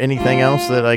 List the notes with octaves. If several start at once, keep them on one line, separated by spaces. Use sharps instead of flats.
A2 G3 D4 F4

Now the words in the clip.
anything else that I